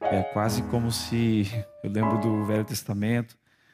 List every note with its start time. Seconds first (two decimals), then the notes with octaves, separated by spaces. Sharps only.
0.01 G#4 C#5 D#5 F5 F#5
0.46 E2 G#2
1.52 D5
2.02 C#4 D4 G#4 E5 B5 C6